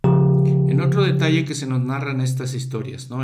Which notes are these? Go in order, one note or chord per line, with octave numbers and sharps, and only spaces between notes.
C#3 F3 G4